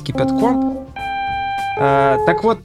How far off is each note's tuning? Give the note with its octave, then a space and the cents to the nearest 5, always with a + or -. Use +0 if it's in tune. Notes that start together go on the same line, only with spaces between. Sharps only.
C4 +25
G5 +15
G#4 +45